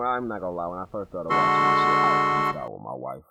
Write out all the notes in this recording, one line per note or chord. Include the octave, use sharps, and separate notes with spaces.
D3 G#3 F#4 A4 C6